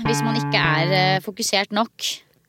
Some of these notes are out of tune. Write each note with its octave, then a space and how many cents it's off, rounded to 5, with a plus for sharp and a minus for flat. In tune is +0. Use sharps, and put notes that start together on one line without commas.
D3 -40
D3 +0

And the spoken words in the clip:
Hvis man ikke er uh, fokusert nok.